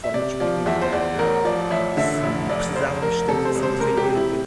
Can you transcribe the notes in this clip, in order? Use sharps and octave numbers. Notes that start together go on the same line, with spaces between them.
E5
C3 D5
F3 D5
E2 E5
C5
E2 D5
A1 A#4
F3 D5
A1 E5
D3 E5
F1 E5
F1 D5
F1 C5
F1 A#4
C3 A4
C5
E1
C5
C3 A#4
G4
C3
E4